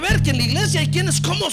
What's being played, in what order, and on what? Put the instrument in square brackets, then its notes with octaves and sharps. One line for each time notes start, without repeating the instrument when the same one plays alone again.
[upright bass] G#2 D3